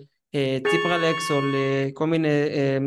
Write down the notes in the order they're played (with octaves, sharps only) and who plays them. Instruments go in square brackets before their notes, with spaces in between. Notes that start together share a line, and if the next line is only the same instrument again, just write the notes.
[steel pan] G#4 G#5 [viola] C#6 [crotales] A6 C#7 F7